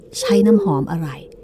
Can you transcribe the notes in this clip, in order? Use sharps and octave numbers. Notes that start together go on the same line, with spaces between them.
C5
A#4
A#4
G#4
G4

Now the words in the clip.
ใช้น้ำหอมอะไร